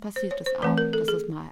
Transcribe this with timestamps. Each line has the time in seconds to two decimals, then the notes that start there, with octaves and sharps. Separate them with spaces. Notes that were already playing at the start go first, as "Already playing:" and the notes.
Already playing: G#3
0.16 C5
0.31 C#5
0.46 C5
0.62 E3 A3 C4 B4
0.78 A#4
0.93 A4
1.08 G#4